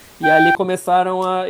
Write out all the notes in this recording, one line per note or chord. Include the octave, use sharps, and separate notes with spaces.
G5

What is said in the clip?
E ali começaram a.